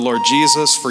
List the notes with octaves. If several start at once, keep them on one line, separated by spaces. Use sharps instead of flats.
A#5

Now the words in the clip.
Lord Jesus, for